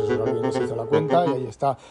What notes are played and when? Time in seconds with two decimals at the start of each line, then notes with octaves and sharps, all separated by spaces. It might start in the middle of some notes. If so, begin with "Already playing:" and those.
Already playing: G#4 A4
0.09 B2
0.26 C3 A4
0.43 C3
0.55 C3
0.60 B2
0.93 A2 G#4
1.10 C3
1.26 C#3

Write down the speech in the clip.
eso es alguien que se hizo la cuenta y ahí está,